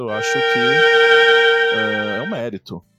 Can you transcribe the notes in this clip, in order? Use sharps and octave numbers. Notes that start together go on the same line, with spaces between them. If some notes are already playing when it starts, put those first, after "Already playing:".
A#4 G5